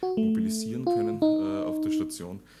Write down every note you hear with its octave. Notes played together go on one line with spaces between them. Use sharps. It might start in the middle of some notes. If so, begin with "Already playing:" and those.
F#4
A3
F4
D#4